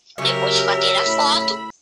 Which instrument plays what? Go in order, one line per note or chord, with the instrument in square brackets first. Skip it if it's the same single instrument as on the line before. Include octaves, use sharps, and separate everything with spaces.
[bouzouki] C#3 C#5 [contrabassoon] F#3 [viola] G4 A#4 [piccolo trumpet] E5
[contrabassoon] A2 [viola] B5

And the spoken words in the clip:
Depois de bater a foto,